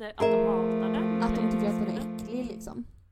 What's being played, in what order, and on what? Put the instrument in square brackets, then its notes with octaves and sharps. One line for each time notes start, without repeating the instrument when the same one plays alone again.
[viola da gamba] F3 A3 [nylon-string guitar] G#4 A#4 E5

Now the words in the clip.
eh, att de hatar den? Att de tycker att den är äcklig liksom.